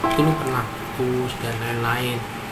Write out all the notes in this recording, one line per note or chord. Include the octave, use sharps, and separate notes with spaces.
E4 G5 C6